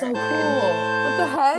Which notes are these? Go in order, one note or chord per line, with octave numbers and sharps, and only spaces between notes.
A2 C5 A5 G6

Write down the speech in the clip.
so cool. What the heck?